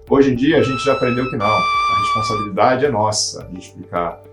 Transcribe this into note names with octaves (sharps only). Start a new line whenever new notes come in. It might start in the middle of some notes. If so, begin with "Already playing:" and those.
E6
D6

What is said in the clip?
Hoje em dia, a gente já aprendeu que não. A responsabilidade é nossa de explicar.